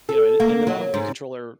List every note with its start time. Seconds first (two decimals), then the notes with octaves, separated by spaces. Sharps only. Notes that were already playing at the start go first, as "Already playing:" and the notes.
0.09 A4
0.40 A#3
0.67 F#3
0.94 G#2